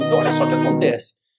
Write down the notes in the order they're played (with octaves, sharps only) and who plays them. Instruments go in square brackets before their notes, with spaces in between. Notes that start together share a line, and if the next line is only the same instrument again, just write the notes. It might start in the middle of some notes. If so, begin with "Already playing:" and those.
Already playing: [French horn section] B2 D#3 [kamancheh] D#5
[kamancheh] D#4